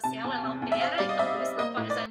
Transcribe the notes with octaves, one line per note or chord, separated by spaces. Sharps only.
C3 A5
E2
C3
E2
E5
C4 F5
G3 D5
D#5
C4 E5
C4
A#3 D#5
A2
D5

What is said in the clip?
célula, ela altera, então por isso não pode usar em